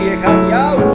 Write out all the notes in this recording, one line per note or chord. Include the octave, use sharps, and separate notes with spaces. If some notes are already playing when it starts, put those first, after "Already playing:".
Already playing: F#3 A3 E4 A4
F#3 A3 E4 A4
A2 G#3 C#4